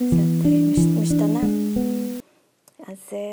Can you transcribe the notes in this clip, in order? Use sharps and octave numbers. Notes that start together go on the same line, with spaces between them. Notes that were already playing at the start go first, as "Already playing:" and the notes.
Already playing: B3
E3
D4
E3
D4
G#3
B3